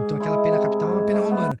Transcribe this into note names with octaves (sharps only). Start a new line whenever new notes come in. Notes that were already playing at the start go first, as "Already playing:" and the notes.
Already playing: G#2 G#4
G#3 E4
C3
G#2
A3
B3